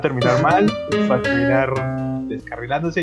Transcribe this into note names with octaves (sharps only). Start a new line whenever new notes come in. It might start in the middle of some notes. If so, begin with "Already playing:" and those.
D5
C#3
D#4
D5
G#3
C#4
C3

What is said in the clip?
terminar mal, va a terminar descarrilándose